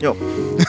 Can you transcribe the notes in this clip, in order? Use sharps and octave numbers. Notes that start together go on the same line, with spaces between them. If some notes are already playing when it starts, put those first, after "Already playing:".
Already playing: F#2
D#4 F#4
C#3 G#3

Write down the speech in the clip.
Jo.